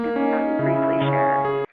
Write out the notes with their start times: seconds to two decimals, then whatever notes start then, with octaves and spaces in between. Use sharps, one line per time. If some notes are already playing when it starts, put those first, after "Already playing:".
Already playing: A#3
0.16 C#4 D#4
0.59 C#3 E4
1.01 C#3 C#4
1.45 G#4